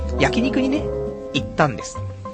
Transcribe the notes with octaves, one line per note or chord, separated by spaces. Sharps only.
B2
G#2
C#3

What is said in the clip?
焼肉にね、行ったんです。